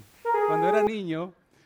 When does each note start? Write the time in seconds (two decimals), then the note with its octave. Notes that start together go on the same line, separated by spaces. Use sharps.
0.25 A#4
0.34 G#4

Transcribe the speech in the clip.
cuando era niño,